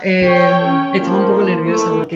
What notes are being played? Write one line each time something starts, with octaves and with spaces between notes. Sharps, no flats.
A4 C#5 G5
C#4
F3 A#3
A3 E4